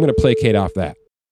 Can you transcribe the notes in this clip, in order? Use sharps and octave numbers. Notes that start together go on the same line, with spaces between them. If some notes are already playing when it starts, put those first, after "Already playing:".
Already playing: A4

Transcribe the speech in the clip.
going to placate off that.